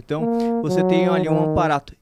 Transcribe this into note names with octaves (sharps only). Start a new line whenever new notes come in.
A#3
F#3
D#3